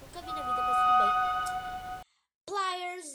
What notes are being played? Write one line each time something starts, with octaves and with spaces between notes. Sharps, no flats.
F#5 D#6